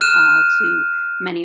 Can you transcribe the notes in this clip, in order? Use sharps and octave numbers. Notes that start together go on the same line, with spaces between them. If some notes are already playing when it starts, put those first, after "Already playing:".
F6 F#6 D#7 E7